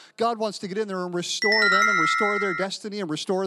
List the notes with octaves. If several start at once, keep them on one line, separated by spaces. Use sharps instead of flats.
B6
A#6
F6
E6
C7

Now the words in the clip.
God wants to get in there and restore them and restore their destiny and restore